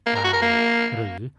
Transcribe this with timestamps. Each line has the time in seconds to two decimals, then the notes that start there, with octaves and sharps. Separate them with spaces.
0.06 A#3
0.15 A#4
0.24 F#4
0.33 A#4
0.42 A#3